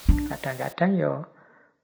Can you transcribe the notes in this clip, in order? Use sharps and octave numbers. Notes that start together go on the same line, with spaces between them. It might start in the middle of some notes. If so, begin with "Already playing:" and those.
D4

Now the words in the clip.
kadang-kadang ya